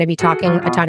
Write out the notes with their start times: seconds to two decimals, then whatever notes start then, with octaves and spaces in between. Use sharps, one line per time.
0.19 F#4 G#4 A4 F#5
0.45 F#3 F4
0.62 B2 F4